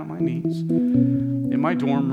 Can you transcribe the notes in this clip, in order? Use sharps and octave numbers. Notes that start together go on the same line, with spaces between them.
E3 E4
E3 E4
B3 E4
B2 C#4
B2
B3
B3
E3